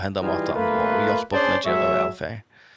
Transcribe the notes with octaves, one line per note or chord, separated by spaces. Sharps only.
E3 G3 D#4 F4 G#4
A3 A#3 F4 B4
C#4 D4 G#4 C5 D5
F#3 G#3 C#5 E5